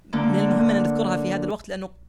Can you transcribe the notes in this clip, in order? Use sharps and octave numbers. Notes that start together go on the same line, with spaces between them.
D3 A#3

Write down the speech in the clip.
من المهم أن نذكرها في هذا الوقت لأنه